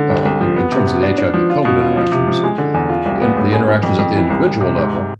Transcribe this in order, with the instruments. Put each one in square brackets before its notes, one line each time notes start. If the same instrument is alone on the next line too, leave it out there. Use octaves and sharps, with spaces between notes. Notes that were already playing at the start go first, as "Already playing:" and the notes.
Already playing: [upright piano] D3
C2
C2
F3
B3
C3
B3
D4
D4
F3
F4
B2
F4
F3
C3
F3
G#3
D3
E2
F4
C2
B3
A2
G#3
G#3
F2
F2
E3
C2
C2
C3
G#2